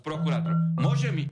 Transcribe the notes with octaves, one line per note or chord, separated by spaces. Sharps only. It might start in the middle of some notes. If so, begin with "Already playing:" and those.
E3
E3
C#3